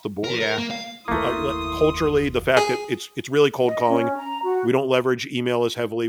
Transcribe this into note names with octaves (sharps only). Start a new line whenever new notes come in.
A#4
A#4
A#3
F5
F#1 D#2 A3 A#3 E4 C6 D#6
G#4
D#5
C#4
A#5
F#4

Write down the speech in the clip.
the board. Yeah, uh, like, culturally, the fact that it's it's really cold calling. We don't leverage email as heavily.